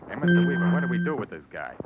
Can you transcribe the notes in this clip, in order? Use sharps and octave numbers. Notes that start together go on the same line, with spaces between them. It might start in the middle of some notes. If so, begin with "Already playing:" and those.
F3 G6